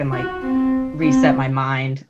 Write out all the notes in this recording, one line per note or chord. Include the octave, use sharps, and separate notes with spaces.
F#4
C4
C4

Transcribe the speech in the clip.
and like reset my mind?